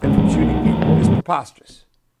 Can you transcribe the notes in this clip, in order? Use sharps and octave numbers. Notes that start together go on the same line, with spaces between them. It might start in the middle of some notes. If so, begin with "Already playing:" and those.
D#2 G#2 C#3
A#1 E3 G3 G#3
B1 D#3 A#3
D2 E3 A3
F#2 D#3 E3
F#2 B2 G3 A3